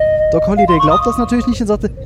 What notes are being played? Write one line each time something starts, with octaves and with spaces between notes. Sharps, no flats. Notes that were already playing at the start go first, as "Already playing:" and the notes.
Already playing: D#5
F5
C6
C#6
D#6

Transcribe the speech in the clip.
Doc Holliday glaubt das natürlich nicht und sagte,